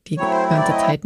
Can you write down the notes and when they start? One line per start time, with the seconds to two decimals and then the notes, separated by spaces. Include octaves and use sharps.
0.17 F#3 A3 C4 E4 C#5
0.31 C5
0.57 D5
0.70 D#5